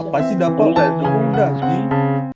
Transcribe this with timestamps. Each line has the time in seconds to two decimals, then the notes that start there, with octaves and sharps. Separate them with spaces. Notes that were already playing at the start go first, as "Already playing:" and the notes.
Already playing: E3
0.20 C4 E5
0.48 E3
0.76 E3 A5
1.04 C#3 G#5
1.33 C#3 F#5
1.62 C4 F#5
1.91 C#3 A5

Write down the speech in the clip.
Apa sih Dapo? Enggak sih. Dapo udah anjing.